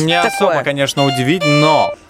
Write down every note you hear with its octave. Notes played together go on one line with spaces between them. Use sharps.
G5
F5
D5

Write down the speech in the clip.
Не Такое. особо, конечно, удивить, но